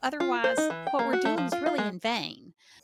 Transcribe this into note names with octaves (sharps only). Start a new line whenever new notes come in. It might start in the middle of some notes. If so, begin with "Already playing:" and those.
F4
C5
D#4
E3
G5
A#3
F#4
A3
F3
F4
F4
G#3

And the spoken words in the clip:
Otherwise, what we're doing is really in vain.